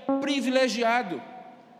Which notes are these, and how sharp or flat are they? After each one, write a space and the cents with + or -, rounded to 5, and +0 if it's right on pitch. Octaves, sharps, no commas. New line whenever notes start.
C#4 -30